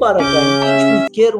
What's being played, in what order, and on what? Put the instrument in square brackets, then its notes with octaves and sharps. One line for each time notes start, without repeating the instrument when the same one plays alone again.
[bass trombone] C#3 [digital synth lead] C#4 [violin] D6 G6
[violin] E5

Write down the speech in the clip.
բարակային ինչ միտքեր